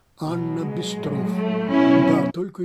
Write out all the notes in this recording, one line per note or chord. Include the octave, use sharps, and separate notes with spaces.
B2 F#3
G#3
A2 F#3
A3
B2 F#3 C#4 E4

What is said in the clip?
Анна Бестров. Да, только